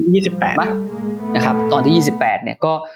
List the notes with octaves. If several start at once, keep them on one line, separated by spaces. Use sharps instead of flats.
A2 F3 G3
G3 A3
A2 G#3 A#3
A3 B3
A#2